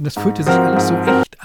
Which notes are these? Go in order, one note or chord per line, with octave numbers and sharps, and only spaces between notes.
G#2
F3 C4 F#4 A#4
G#2
C4 F#4 A#4